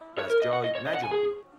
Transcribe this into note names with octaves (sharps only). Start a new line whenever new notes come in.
C#5
A#4
D#5
F#5
D#5
C#5
D#5
F#5
G#5
G#4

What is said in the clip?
و از جای نجنبید.